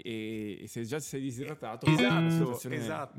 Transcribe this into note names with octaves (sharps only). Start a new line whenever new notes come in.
D#3
B3
E3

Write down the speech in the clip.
e, e se già sei disidratato Eh, in una esatto, situazione esatto.